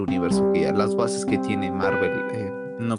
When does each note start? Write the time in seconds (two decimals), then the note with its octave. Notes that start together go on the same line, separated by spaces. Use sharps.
0.08 C4
0.31 G3
1.28 C4
1.83 B4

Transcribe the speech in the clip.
universo que ya, las bases que tiene Marvel, eh, no